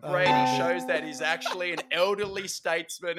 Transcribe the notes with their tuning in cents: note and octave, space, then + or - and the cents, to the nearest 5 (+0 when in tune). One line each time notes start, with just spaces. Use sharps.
C4 -40 A5 +0